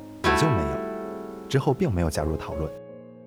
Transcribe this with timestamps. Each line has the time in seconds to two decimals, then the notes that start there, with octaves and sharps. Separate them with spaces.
0.24 G3 A3 E4 F#4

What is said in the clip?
：“我就没有。”之后并没有加入讨论。